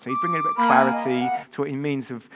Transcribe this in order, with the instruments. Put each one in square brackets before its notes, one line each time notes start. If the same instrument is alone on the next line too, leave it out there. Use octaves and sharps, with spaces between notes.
[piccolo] D6
[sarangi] A#3 [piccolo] B5
[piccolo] G#5
F5
D#5
F5
F#5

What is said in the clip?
So, he's bringing a bit of clarity to what, he means of,